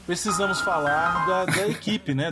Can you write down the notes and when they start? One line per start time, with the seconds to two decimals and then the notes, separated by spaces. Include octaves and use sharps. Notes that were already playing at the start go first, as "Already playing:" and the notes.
0.28 D#6
0.43 F6
0.57 F6
0.72 D#6
0.87 G6
0.96 F6
1.06 D#6
1.15 C6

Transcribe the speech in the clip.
Precisamos falar da, da equipe, né?